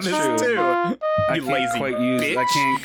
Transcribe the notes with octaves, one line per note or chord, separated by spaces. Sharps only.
D#4
F4
D#5
F5
D#5
B5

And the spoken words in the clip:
this true. too. I can't lazy quite use bitch. I can't